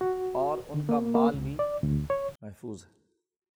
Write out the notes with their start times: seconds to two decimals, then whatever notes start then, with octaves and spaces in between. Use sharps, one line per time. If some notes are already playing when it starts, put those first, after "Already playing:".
0.01 F#4
0.74 D3
0.89 A#3
1.15 A#3
1.34 C#2
1.59 D5
1.83 D2
2.10 C#5